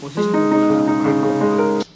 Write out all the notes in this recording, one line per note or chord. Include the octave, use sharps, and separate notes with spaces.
G#3
D#4
D#4
C#3
D#4
C#3
C#3
G#3
A#4